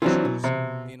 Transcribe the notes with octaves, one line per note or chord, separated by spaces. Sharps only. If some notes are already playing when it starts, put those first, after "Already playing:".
E3 F#3 C4 D4 F4
B2
C3